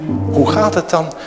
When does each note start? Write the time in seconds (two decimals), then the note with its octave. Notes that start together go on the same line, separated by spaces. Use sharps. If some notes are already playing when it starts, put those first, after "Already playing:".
Already playing: D#3
0.09 G2
0.28 A#3
0.48 D#3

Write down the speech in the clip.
hoe gaat het dan?